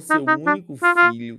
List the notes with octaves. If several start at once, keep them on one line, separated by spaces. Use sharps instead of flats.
D#4
D#4
D4
F4
F4